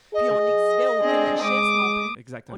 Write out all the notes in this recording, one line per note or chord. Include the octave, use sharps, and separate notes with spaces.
G#4 D#5
C4 D4 G#4
G#3 D6 D#6